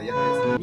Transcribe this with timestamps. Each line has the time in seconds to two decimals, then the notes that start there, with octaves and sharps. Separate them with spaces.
0.10 C#3 B4
0.39 B2